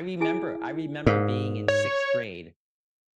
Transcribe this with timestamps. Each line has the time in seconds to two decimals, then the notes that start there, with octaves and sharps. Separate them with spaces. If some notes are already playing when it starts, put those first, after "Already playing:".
0.20 E4 G#4 G#5
1.07 G#2 A#4 D5 F5
1.68 C#5